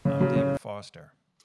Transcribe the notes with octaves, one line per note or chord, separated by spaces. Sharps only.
C#3
C#3 F#3
C#3